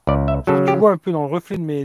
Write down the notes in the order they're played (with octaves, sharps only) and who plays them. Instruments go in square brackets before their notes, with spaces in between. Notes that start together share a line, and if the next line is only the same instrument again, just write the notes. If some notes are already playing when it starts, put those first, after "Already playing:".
[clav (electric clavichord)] C#2 D5
E5
C#3 F#3 A4
G4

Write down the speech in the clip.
Est-ce que tu vois un peu dans le reflet de mes...